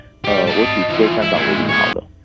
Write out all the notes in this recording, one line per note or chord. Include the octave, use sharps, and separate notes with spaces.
G4 D5
D#5 A5
E3 F3
E4
A#2 G#3
B3 C#5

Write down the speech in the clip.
呃，我举龟山岛为例好了，